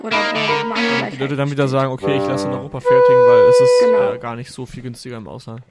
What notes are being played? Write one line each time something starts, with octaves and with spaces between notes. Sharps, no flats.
A#3 D#4 B5 E7
D3
A#4 B5
A#3 B3 C#4
G2
B4